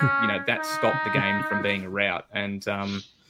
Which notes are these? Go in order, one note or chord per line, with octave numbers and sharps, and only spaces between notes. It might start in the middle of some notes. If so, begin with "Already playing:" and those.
Already playing: C#4
D#4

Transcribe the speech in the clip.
you know, that stopped the game from being a rout. And um,